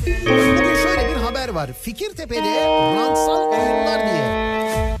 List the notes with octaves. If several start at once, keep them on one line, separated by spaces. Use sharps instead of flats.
D#1 F4
A#2 C4 D#4 A4 C#5 D7 G7
A#4
A#1 A#4 C5 F#5
D#4
D#3
A3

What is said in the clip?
bak bugün şöyle bir haber var. Fikirtepe'de rantsal oyunlar diye